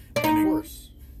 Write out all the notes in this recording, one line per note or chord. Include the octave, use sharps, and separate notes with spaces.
D4
D#4